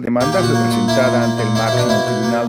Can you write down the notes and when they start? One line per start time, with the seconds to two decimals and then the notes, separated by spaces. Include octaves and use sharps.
0.21 A#3 G4
0.32 G4
0.38 A#2
0.43 F#4
0.54 A#3
0.72 A#2
0.88 A#3 E4
1.05 A#2
1.22 A#3
1.38 A#2
1.55 A#3 E4
1.66 E4
1.72 B2
1.78 D4
1.89 A#3 E4
2.06 B2
2.23 A#3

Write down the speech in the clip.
demanda fue presentada ante el máximo tribunal